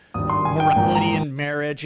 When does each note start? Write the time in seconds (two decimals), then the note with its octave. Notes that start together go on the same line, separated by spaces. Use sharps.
0.14 G#1 G2 D#3 D#6
0.30 C6
0.45 G#5
0.60 G5
0.75 G#1 G#2 F3 A#3 G5
0.95 A#5